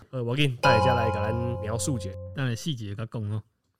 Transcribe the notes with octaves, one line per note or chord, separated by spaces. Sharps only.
F#2 C5 G#5 B5 F6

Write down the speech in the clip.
呃，我给你带家来给咱描述一下。当然细节甲讲哦。